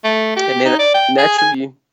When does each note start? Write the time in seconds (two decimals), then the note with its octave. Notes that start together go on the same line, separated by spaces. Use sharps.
0.04 A3
0.36 G4
0.65 D#4
0.79 D5
0.94 G5
1.18 G#4
1.38 G#5